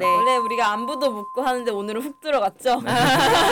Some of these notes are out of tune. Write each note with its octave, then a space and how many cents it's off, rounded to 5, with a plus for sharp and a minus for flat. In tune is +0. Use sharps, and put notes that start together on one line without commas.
C6 -10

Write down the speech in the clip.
네. 원래 우리가 안부도 묻고 하는데 오늘은 훅 들어갔죠?